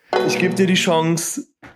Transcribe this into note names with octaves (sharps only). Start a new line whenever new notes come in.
B2 F#3 G3 A#3 B4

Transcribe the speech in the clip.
ich gebe dir die Chance,